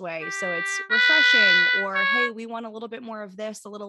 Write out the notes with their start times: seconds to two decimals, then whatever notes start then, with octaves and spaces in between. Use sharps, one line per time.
0.22 G4
0.91 B4
1.95 C#5